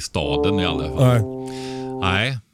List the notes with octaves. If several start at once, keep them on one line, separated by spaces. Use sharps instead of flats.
D3
C3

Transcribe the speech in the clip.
staden i alla fall. nej. Nej.